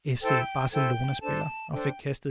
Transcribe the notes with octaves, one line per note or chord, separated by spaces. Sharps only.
E4 A4 C5 G5
E4 A4 C5 G5
D4 A4 C5 A5
D4 A4 C5 G5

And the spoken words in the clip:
SC Barcelona-spiller og fik kastet